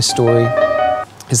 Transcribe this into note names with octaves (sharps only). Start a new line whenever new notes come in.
G5
D#5
D#5
D5
D#5
F#5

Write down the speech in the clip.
story is